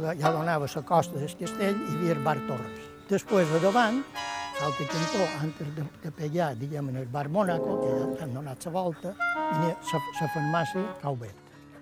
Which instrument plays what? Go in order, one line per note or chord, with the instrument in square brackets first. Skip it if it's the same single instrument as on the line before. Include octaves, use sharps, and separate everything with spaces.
[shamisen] G3 F4 F#4
[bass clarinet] F3
[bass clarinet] A3 [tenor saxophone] A4
[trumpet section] C4 D#4 F#4 A#4
D5 F5 G#5 A#5 B5
C#5
D4 D#4
[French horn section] D#2 C3 C4 G#4 C5
[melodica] F5
D#4
B5
G#5
F#3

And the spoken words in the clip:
ja donava la costa del castell, i hi havia el bar Torres. Després, a davant, l'altre cantó, antes de, de pegar, diguem, en el bar Mónaco, que ja, ja han donat la volta, venia la farmàcia Caubet,